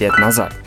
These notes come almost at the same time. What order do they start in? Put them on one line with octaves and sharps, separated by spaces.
E6 F#6 B6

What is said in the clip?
лет назад.